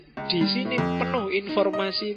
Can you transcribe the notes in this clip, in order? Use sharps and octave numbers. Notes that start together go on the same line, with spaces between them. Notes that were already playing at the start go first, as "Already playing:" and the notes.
C#2
G3
A2
F2
D#6
D#4
D#5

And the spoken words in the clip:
di sini penuh informasi